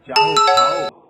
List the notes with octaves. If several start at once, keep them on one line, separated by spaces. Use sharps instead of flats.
G#4 A5
E6
C#5 F#5
E6